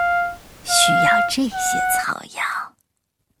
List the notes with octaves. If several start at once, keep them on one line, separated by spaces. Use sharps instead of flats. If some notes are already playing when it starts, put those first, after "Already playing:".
Already playing: F5
F5
F#5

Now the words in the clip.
需要这些草药。